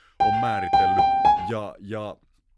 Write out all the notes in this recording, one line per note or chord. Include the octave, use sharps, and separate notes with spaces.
G5
G5
G5
G#5